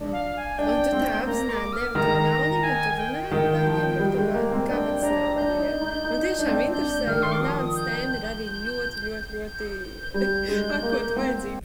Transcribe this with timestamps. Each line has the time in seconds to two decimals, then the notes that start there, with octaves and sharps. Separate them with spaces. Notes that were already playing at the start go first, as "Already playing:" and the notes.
Already playing: D4
0.12 F5
0.36 G#5
0.58 D4 G5
0.92 C4
1.26 A#3 A#5
1.49 D6
1.73 F6
1.95 D#3 A#5
2.18 A#5
2.41 A#5
2.63 G#5
2.98 G5
3.31 D#3
3.65 F3
3.99 G3
4.17 G#3
4.34 A#3
4.51 C4
4.68 D4 G5
5.02 D4 A#5
5.36 D4 G6
5.59 D#4
5.82 D#4
6.04 D#4
6.38 D4
6.47 C4
6.55 D4
6.73 D4 G6
7.07 D#3 F6
7.22 C6
7.32 D6
7.41 F3 D#6
7.76 G6
8.09 G6
9.46 G6
9.80 G6
10.14 G3 G6
10.48 G#3
10.83 A#3
11.16 C4